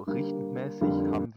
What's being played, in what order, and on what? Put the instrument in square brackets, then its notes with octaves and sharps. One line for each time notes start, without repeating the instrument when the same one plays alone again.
[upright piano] D3 G3 A#3
F2 D3 G3 A#3 F4